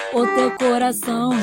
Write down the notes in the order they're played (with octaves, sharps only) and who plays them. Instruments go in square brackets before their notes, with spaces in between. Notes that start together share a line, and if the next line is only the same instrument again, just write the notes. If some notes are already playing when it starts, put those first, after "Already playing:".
[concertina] G4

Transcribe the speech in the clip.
o teu coração.